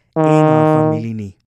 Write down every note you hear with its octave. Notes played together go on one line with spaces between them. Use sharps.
D#3